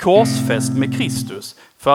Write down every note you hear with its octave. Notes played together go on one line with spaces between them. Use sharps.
A2 C3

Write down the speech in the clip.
korsfäst med Kristus för